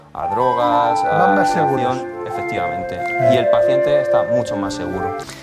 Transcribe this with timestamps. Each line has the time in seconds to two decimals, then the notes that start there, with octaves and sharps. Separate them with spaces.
0.18 G5
0.28 A5
0.38 C5 B5
0.59 D4 B5
0.71 A5
0.81 A4 G5
1.02 B4
1.25 D4
1.45 F4
1.67 C5
1.89 F4
2.11 A4
2.28 G5
2.32 F4 F5
2.53 C5
2.75 C5
2.97 F4 F5
3.18 C5 E5
3.40 C5 D5
3.62 F4
3.83 C5
4.05 C5
4.27 C5
4.48 D4
4.70 G4
4.92 A4 F5
4.99 G5
5.06 F5